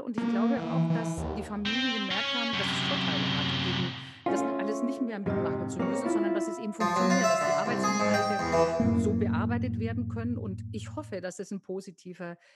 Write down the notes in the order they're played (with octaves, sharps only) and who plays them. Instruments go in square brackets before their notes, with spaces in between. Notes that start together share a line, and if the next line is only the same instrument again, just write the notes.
[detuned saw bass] A#3
E3
E3
D#2
[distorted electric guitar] C4
C#4 C#5
F#2 C3
[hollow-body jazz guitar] A3 C#4 F4
F2 G#2 C3
A#3 C4 C#5
E4 F4
[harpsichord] F3
F#3
F4
E5
D3
C2
G#4
G#2
G5
E2
E3
[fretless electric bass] F#2 A2 A#3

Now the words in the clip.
Und ich glaube auch, dass die Familien gemerkt haben, dass es Vorteile hat, eben das alles nicht mehr mitmachen zu müssen, sondern dass es eben funktioniert, dass die Arbeitsinhalte so bearbeitet werden können. Und ich hoffe, dass es ein positiver